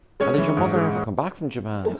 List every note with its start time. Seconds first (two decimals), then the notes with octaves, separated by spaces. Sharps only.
0.20 G#3 C#4 C#5
0.38 E3
0.57 G#2
0.75 G#3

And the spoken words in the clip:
And did your mother ever come back from Japan?